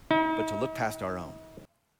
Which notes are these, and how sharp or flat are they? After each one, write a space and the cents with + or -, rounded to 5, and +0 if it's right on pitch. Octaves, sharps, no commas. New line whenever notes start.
D#4 +45